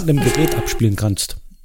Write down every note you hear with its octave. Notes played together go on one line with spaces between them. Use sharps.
F4 G4 G#4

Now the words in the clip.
irgendeinem Gerät abspielen kannst.